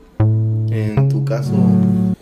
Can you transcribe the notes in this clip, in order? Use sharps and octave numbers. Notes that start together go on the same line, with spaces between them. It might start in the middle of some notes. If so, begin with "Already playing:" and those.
A2
C#3
A2 F#3